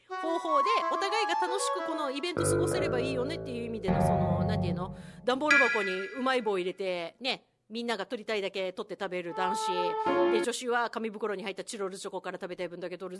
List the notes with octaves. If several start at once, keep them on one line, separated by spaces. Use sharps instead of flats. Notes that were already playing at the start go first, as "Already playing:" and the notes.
F#4
B5
C#6
C6
E4
D6
G#5
A5
B4
C#5
E4
G1
A1
G1 D#2 F3 F#3
F6 G#6 B6 D7 D#7
A4
C#4 F4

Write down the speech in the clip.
方法で、お互いが楽しくこのイベント過ごせればいいよねっていう意味での、その、なんていうの段ボール箱にうまい棒入れて、ね、みんなが取りたいだけ取って食べる男子。で、女子は紙袋に入ったチロルチョコから食べたい分だけ取る。